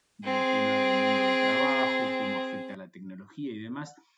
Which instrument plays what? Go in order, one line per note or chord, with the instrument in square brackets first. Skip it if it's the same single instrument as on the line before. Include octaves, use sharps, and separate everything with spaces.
[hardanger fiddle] C4 G#4